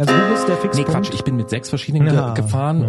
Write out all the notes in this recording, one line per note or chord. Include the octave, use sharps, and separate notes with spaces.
G#3 C4 F4